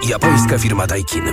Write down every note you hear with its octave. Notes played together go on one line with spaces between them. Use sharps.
A2 A#3 E4 D6 F6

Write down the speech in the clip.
Japońska firma Daikin.